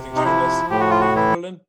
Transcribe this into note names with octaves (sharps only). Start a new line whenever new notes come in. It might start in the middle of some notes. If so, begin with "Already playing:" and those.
Already playing: C3
D#4
F3 E4
A2 G4
F#4
F4
F#4
E3 E4